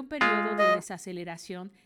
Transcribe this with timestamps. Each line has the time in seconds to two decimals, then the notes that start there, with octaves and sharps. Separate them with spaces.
0.21 G#3 F4
0.59 D#5